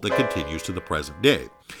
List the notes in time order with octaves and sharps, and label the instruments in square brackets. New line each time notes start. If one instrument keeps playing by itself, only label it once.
[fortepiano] G#4 B4 C5 D5 E5